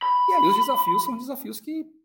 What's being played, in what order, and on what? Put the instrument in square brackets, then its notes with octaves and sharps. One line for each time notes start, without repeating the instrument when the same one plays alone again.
[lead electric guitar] B5